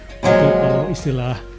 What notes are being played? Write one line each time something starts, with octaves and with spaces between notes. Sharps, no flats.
A#2 F3 F#3 G#3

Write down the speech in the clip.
Itu kalau istilah